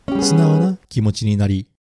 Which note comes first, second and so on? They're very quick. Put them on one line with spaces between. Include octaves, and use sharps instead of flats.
C#4 G4 G3 G#4 B3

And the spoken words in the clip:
素直な気持ちになり、